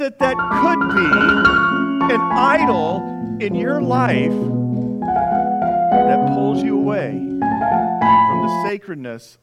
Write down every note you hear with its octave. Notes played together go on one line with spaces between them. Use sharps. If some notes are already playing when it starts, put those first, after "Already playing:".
F3 A5 C#6
F6
G#3 C#4 B5 D6
F3 F6
F#6
F6
F#6
G#3 C#4 F6
F#6
F6
F#6
F3 C#6 F6
A3 C#4
F3 A5 C#6
A3 C#4 G#5 B5
B5
A2 F#5 A5
F3 B3
A2
F3 B3
B2
G#3 B3
B2
G#3 B3
F3 G#5
F#5
F5 G#5
G#3 B3 F#5
F3 F5
G#3 B3 F#5
C#3
F#3 C#4
C#3
F#3 C#4
A2 G#5
A5
F5 G#5
F3 A3 F#5 A5
A2 G#5 B5
F3 A3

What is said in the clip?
it that could be an idol in your life that pulls you away from the sacredness